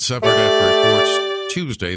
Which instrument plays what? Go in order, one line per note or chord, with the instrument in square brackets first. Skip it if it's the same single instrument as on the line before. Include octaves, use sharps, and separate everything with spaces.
[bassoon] A3 [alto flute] G4 [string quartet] D5